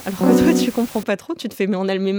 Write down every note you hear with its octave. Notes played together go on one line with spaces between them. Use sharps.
F#3 B3 C4 D4 F#4